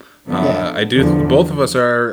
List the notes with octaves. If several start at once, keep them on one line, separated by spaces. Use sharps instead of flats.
D3 F3 B3 D4
E2 D3 F3